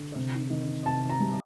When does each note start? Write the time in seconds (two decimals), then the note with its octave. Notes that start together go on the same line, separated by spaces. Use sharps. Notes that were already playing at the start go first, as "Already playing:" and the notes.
Already playing: D3
0.15 C3
0.50 D#3
0.86 C3 A5
1.09 A#5
1.20 G3